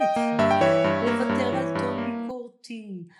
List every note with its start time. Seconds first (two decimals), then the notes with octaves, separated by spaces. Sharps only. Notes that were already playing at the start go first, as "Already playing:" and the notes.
Already playing: D#5 G5
0.16 A#3
0.39 G2 E5
0.51 G5
0.61 E3 C#5 E5
0.84 G2
1.07 A#3
1.29 G2
1.52 E3
1.75 G2
1.98 A#3